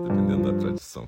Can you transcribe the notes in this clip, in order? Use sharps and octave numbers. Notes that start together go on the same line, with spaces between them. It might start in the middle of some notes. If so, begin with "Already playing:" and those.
Already playing: F3
G2
F3